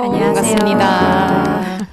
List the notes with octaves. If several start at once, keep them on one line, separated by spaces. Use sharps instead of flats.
C#3 E3 G3 C4 D#4
A#2 F#3 B3 D4
A#2 F#3 B3 D4
F2 D3 F#3 A3 C#4
F2 D3 F#3 A3 C#4